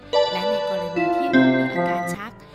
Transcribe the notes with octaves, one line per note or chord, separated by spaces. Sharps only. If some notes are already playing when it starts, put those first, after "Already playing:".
B4 D5 A5
E4 F4
C3 C4
F3 B6